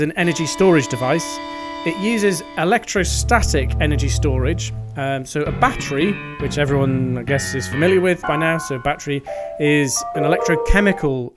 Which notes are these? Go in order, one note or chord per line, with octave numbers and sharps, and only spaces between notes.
D4 E4
C#2 A2
F#1
A#2
C#3
D3
B1
A#1
F#2
G2
F#5 G#5 C6 C#6 F6 F#6
D5 E5 G5
A#5
F5 D6
G4 G#4 A#4 B4 D#5 F5
A#4 B4 A#5 D6
G5